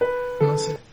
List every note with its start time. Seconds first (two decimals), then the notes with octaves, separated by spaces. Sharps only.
0.01 B4
0.40 A4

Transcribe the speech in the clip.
No sé,